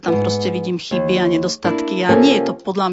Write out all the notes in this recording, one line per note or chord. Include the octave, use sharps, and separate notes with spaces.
G#2 B3
D#2
A#3 D4 E4
C3 F3 A#3 C4 C#4 A4